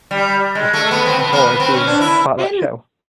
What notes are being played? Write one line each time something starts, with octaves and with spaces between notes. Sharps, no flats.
G3
G#3
A3
B3
C4
B3
A#3
B3
C4
C#4
D4
E4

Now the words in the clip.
just more of being part of that um, show?